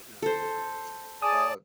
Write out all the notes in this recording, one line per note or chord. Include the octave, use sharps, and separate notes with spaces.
A4 C5
G#4 D5 A5 D#6